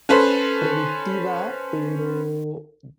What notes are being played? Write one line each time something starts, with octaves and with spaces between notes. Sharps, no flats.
C#4 A4 B4 C5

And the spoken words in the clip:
predictiva, pero